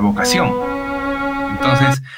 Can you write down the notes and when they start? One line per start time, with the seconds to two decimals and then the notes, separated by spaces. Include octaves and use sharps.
0.16 B3
0.64 C#4
1.58 C#4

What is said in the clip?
vocación. Entonces,